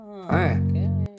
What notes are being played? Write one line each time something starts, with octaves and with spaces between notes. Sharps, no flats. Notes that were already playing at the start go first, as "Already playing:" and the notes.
F#2 C#3 F#3 A#3